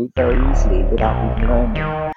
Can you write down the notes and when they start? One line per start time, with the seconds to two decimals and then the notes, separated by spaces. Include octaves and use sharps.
0.17 E2
0.30 D1
0.98 B1
1.37 D1
1.75 D#3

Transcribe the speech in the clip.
very easily without even learning.